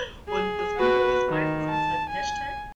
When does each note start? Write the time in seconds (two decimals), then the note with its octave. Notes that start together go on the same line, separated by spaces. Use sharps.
0.29 G#4
0.77 F#4 B4
1.30 D#3
1.69 A5
2.10 G#5